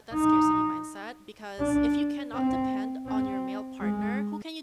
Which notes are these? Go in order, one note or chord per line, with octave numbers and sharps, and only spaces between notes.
D#4
D4
C4
C4
G#3